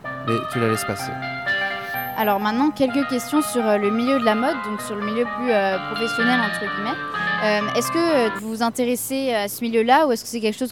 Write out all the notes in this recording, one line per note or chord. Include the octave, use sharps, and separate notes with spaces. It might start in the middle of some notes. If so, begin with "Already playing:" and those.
C3 D5
D#5
G3 F5
D#5
F5
C3 G5
F5
G3 D5
G5
F5
B2 G5
G#3
B2 F5
D#5
F5
F5
G#3 D#5
G5
B2 D#5
F5
D#5
D#5
G#3 F5
B4
C5
B2 D#5
D5
G#3 D#5
G5
D3 F5
F5
F3 G#3 D5
D5
D#5
D3 D5
C5
F3 G#3 G#4
D5
C5
C3 D5
C5
D#3 G3 B4
F4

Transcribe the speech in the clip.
Mais tu la laisses passer. Alors maintenant, quelques questions sur euh, le milieu de la mode, donc sur le milieu plus euh, professionnel entre guillemets. Euh, est-ce que vous vous intéressez à ce milieu-là ou est-ce que c'est quelque chose